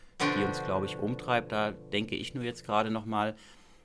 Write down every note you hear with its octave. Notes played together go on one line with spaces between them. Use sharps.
B2 D3 F3 D4 F#4 G5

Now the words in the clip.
die uns, glaube ich, umtreibt. Da denke ich nur jetzt gerade nochmal,